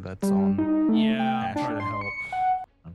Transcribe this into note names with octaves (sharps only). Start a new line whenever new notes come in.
G3
D#4
A3
G5
D4
C6
C#7
F#5